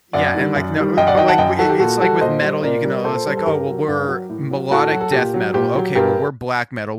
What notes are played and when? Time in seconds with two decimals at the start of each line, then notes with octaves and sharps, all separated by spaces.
0.13 F#2 D5 F#5
0.34 D#3 G3
0.56 F#2
0.76 D#3 G3
0.97 F#2 D#5 G5
1.07 D5 F#5
1.17 D#3 F#3 D#5 G5
1.28 F#5 A5
1.38 F#2 D#5 G5
1.59 D#3 F#3 F#4 A4
1.70 G4
1.80 A#2 F#4 A4
2.00 G3 F#4 A4
2.21 A#2 C5 D#5
2.43 G3
2.63 A#2 A#4 D5
2.85 G3
3.04 A#2 A4 C5
3.26 G3
3.37 A4
3.46 G2 G4 A#4
3.67 F#3
3.88 G2
4.08 F#3
4.29 A2
4.51 F#3
4.71 A2 F#4 A4
4.92 F#3
5.01 A4
5.12 A#2 G4
5.34 F#3
5.54 A#2 G4
5.75 F#3
5.95 G2 G4 A#4